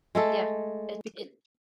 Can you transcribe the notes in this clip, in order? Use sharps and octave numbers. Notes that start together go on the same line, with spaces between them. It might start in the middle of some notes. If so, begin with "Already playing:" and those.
G#3 A3 A4